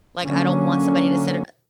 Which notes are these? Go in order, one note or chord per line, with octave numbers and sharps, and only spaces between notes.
D3 F#3 A#3 C#4